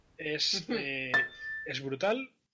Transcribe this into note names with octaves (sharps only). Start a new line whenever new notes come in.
A6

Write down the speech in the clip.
es, eh, es brutal